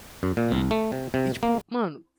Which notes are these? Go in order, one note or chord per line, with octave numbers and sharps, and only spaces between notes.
F#2
A#2
C2
A3
C3
C3
A#3